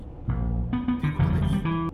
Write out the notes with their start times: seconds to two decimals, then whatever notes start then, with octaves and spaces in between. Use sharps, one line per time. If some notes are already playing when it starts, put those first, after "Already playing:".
0.28 A#1 A#2
0.73 B3
0.88 B3
1.03 D3
1.18 F#1 E2 C#3 E3
1.30 F#3
1.42 G3
1.53 G3
1.65 E3